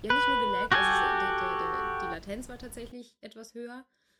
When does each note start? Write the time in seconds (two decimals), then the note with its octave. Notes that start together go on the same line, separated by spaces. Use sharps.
0.10 B4
0.72 F#4 G4 A4 C5 G#5